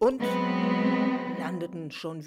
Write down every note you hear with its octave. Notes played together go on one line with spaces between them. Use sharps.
F#3 G#3 B3 C4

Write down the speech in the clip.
und landeten schon